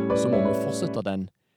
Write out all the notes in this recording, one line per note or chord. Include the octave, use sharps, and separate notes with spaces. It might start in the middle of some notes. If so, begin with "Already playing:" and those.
Already playing: A2 G3 C#4 C#5
B4 D5
C#5 E5
B4